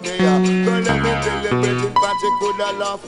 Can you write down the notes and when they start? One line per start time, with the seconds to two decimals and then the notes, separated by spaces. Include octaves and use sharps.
0.19 F#3
0.89 C#2
1.51 B2
1.96 B5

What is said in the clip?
me. Come let me tell you, Bridget Patrick coulda laugh